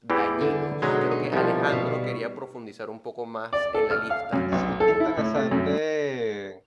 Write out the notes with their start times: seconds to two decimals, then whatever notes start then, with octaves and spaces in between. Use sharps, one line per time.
0.10 E2 E3 G4
0.41 D3
0.82 B2 F#3 G#3 D#4
1.11 D#4
1.33 C2 F3 G3
1.70 B2 F5
3.53 D5
3.74 A4
3.91 F6
4.10 F5
4.33 F#2
4.52 B1
4.80 A4
5.00 E4
5.17 A2
5.36 A3
5.51 F#2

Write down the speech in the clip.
dañinos. Creo que Alejandro quería profundizar un poco más en la lista. Sí, interesante.